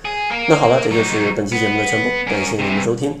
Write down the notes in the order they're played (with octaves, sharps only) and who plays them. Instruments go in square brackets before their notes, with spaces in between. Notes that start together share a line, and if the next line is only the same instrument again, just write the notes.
[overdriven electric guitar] G#4
A#3 A#4
F#3 D#4
B3
C#4 A#4
C3 E3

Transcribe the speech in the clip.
那好了，这就是本期节目的全部。感谢您的收听。